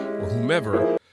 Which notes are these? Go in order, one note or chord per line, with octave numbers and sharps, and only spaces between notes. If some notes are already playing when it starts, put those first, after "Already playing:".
Already playing: G#3 C#4 E4 G4
F3 A#3 E4 G#4 C5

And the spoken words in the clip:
or whomever,